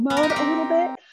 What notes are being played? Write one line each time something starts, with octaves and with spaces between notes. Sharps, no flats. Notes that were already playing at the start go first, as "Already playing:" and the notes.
B3
A#4
D#4
G4
C4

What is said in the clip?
mode a little bit.